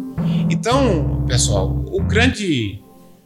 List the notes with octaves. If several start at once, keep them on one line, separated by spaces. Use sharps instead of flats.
E3 F#3 G#3 A3
C2 D3
F1 A#1 F2